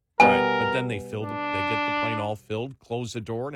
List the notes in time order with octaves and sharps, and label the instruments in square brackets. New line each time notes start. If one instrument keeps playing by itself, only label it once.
[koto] B2 G3 B3 [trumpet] A#4 [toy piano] G#5
[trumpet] D4